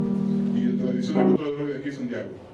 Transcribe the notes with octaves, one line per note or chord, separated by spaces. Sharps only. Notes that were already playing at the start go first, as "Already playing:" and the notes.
Already playing: D#3 G3 A#3
G3 C4 D#4 F#4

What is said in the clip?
y el de la Dirección de Control de Drogas de aquí en Santiago,